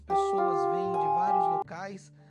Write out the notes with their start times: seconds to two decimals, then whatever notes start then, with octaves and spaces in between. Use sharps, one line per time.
0.10 G4
0.38 F4
0.94 G#5
1.27 G4